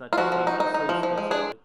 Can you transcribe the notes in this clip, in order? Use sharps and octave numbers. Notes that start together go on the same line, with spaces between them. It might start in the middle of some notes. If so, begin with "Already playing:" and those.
F4
F3 F#4
F3
D#4
D#4
D#4
F3
F3
G#3
D4 G#4